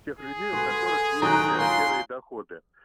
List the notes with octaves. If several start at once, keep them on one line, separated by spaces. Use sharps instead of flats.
G#4
F#4 A4 B4 G#5 C6
D#3 F#3 C#4 G5 A#5 D#6 F#6
F4 G#5 C6